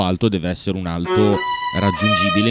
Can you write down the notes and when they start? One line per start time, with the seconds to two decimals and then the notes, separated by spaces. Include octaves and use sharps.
1.05 F#3
1.35 B5
1.98 D#5